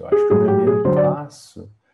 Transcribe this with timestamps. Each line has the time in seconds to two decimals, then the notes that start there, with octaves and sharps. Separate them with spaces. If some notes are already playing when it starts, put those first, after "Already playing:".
0.12 G#4
0.30 A2 F#3 G#4
0.48 G4
0.67 G#4
0.85 D3 F#3 C5
0.96 D5